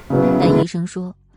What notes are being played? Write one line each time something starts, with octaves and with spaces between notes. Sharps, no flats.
C#3 F#3 B3 E4
D3 G#3 B3 E4